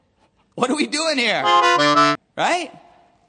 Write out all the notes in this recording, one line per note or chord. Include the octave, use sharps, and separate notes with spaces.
F4 G#4 C5
F4 B4
D3 D4
D3 E5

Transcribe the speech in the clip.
what are we doing here? Right?